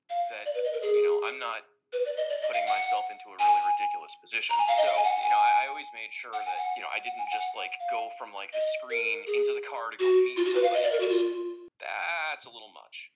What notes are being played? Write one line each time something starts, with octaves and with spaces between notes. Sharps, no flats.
F5
D5
B4
D#5
A#4
G#4
B4
D5
D#5
D5
D#5
F5
F#5
G#5
A#5
G#5
F5
D#5
F5
G#5
F#5
G#5
F#5
G#5
F#5
F#5
G#5
F#5
F5
D#5
A#4
G#4
F#4
F4
F#4
B4
F5
D#5
D5
A#4
F#4
F4